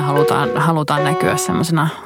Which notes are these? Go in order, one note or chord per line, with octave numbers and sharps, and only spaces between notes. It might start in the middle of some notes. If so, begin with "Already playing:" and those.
Already playing: F#4
A#4
B4
F#4 C#5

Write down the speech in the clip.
halutaan, halutaan näkyä semmoisena